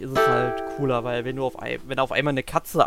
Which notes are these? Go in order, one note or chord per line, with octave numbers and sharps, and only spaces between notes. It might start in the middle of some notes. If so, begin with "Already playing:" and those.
E4 G4 A4